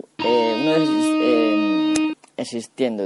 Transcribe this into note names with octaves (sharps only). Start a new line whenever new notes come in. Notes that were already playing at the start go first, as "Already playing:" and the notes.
D#4 A#5